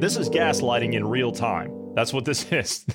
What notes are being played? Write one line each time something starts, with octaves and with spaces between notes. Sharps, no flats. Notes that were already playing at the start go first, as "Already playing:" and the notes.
Already playing: G2 E3 G#3
B3
A4
A#4
G2 B4
G#3
E3
B3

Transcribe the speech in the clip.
This is gaslighting in real time. That's what this is.